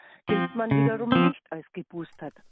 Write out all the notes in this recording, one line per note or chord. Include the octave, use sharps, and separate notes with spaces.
F3 C4
C#3
F3 C4